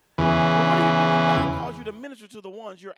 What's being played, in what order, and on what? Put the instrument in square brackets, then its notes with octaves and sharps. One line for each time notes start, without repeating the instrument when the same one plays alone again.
[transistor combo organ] E2 C#3 E3